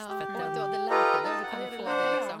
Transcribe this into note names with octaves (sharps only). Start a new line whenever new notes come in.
G4
F4 G4 A4 B4 D#5 A#5
D#4 A5
F#5
D4 C5 F#5